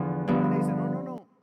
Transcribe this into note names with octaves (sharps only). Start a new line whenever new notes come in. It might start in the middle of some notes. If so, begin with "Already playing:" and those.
Already playing: E2 D3 F3
G2 D3 F3 B3